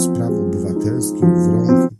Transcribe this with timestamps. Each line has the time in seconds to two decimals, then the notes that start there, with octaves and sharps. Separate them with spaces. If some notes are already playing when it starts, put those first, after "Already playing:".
Already playing: F3 C4
0.29 G#3
0.76 D#4
1.22 F3
1.69 C4